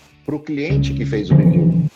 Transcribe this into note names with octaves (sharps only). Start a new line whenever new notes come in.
C#2
B1 D3 E3 F3